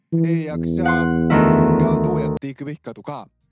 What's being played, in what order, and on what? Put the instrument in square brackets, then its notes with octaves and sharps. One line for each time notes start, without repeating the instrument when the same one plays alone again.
[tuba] E3
E2
[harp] F#5 C6
D2 D#3 E4